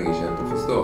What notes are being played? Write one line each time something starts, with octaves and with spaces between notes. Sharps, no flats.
E2 G#4
G#4
B2
A4